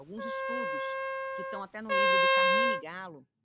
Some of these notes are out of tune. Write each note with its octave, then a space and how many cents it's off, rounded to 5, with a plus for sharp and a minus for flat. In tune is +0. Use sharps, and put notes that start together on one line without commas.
C5 +35
C5 +30